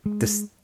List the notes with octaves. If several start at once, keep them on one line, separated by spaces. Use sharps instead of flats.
G#3